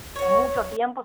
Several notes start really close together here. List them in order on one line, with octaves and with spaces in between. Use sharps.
C#5 C#4 F#4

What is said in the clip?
mucho tiempo,